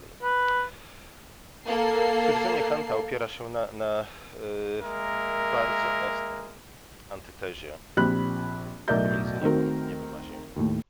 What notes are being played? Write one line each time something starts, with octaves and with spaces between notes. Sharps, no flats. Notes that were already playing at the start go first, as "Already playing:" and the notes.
B4
A#3 A4 C7
G#3 A#3 A#4 E5
A#1 C4 G4 B5 F#6
B1 A2 A#4 D5 E5 G6
D#3 A3 C4 F#4 A#4
D#2 A2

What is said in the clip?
Tak Twierdzenie Hanta opiera się na, na y, bardzo ostrej antytezie pomiędzy niebem, niebem a ziemią.